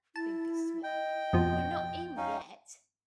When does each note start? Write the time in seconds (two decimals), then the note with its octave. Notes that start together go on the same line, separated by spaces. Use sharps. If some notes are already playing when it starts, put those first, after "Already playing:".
0.16 E4 A5
0.83 D#5 G5
1.33 F2 B2 F3
2.17 C#4 D#4 F5